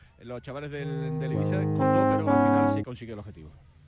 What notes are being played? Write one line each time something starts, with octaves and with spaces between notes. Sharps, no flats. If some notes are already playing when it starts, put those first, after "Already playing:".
D#3
G#2
C4
B3 C#4